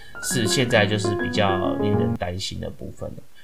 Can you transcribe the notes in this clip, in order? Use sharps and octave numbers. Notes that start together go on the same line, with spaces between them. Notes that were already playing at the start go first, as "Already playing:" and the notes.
F6
F#6
F#3 G#6
F4
G#6
B3
F#3 G#6
F#3
F4
B3 G#6
F#3
F4 G#6
C#4
G#3
A#2